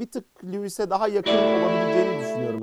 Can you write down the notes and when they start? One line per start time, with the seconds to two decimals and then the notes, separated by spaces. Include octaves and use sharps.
1.26 A3 E4 F#4 G4 D5